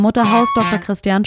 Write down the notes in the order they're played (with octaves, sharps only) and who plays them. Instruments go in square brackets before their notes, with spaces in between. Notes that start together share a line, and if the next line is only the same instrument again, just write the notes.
[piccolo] D6
[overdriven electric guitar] F3 [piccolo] C#6
[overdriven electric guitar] F3